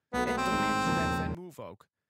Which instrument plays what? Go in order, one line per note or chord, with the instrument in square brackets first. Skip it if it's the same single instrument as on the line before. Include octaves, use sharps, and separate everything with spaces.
[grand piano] B1 B2 F#3 A3 [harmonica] B3
[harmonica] B3
C4
[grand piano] A1 G#2 D#3 G#3
E1 D#2 C#3 F3 A#3